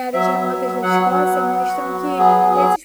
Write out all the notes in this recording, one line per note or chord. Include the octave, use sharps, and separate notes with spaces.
F#3 E5
B3
F#3
F#3
F#3 F#5
B3
F#3
B3
B3
F#4
F#3
F#3
B3 G#4
F#3
F#3